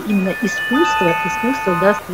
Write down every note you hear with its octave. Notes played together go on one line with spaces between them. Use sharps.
D#7
A6
A6
F#7
A5 D#6 F#6 F#7
E7
D#7
C#7
D#7
C6 D#6 F#6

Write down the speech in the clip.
именно искусство, искусство даст